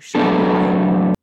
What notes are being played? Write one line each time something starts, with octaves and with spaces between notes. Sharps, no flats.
B2 F#3 A3 B3 D4 A4